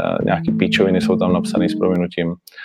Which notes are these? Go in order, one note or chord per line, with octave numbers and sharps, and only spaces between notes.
E3
A3
A3
A3
G3
D#4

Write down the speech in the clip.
nějaký píčoviny jsou tam napsané s prominutím